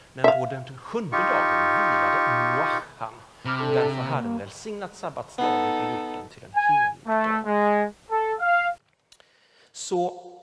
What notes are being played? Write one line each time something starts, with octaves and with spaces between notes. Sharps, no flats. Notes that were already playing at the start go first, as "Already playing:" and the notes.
E5 F5
D#4 F4 G4 C#6
C3 B5 D6 F6
D4 A4
A#3
B3 D#4 A4
G#5
A3
G#3
A4
F5